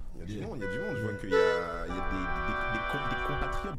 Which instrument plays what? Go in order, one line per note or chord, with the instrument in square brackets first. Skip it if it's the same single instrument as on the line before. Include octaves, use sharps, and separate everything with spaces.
[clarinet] B4
[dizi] A4 [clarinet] B4
[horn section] B2 F#4 D5 E5 G5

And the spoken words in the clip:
Il y a du monde, il y a du monde. Je vois qu'il y a, il y a des, des, des, des, com- des compatriotes,